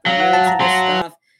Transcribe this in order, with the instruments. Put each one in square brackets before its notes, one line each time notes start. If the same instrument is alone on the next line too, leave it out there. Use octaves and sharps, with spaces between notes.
[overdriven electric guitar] F#3 [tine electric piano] F5
[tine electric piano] F#5
A5
A#5
[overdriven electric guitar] F#3 [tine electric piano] C6